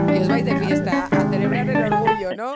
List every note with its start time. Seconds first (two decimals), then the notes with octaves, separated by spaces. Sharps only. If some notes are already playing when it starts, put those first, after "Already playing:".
Already playing: A2 E3 G3
0.08 D4
0.29 C#4
0.50 C#4
0.71 D4
0.92 C#4
1.12 C3 D#3 G#3 D4
1.44 C4
1.75 D4
1.92 G#4
2.07 A4